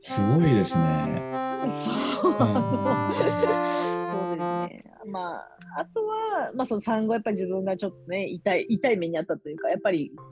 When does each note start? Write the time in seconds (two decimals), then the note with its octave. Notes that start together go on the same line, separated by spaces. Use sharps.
0.09 C4
0.40 C4
0.70 C4
1.01 C3
1.32 C4
1.62 D3
1.93 G#3
2.24 G#3
2.54 G3
2.85 D4
3.15 D4
3.46 F4
3.77 F3
4.08 F3
4.38 F3